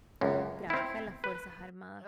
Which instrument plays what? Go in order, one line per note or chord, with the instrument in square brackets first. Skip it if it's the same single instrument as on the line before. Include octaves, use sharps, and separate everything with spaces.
[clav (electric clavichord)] C#2 F#2
C4 E4
B4